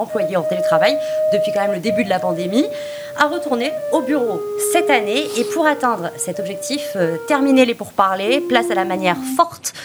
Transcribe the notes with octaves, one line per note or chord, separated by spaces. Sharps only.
D#5
D#5
D#5
F5
D#5
D5
D5
F5
D#5
D5
C5
A#4
G#4
C5
A#4
D5
A#4
F4
D#4
C4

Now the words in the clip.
employés en télétravail depuis quand même le début de la pandémie à retourner au bureau cette année. Et pour atteindre cet objectif, terminer les pourparlers, place à la manière forte.